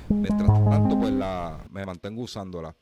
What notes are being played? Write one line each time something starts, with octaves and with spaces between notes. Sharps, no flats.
G#3
G#3
G#2
G#3
C4